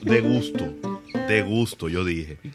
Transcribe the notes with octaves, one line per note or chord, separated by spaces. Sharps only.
A3
D4
C4
G3
C4